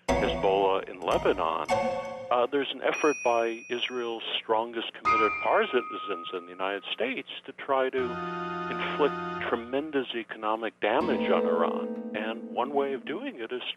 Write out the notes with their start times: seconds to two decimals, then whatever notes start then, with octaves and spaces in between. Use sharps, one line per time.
0.09 E3 A#3 B3 E4 C#5 A#5
1.12 D#5 A#5
1.69 C5 C#5 F#5 A5 C#6
2.94 D#7
5.05 D#6 C7 D7
7.98 F2 D#4 F4 F#4 D#5 A5
11.00 A3 A#3 C4 D#4 A4 B4